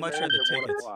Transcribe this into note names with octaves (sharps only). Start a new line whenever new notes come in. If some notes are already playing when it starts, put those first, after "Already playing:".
G5
G6
C6
G#4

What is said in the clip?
much are the tickets?